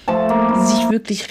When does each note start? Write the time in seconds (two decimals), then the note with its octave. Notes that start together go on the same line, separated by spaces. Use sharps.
0.08 F3 A3 A4 A5
0.30 A#3
0.49 E4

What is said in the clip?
sich wirklich